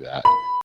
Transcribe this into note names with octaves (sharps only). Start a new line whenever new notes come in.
B5